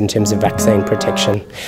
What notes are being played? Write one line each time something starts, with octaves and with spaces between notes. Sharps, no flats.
G#3 F4 G#4 C#5 E5
G#3
G3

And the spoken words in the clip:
in terms of vaccine protection.